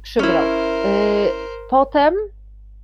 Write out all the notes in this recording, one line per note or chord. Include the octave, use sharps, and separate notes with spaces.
C#4 E4 A#4 C5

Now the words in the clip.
przybrał. Potem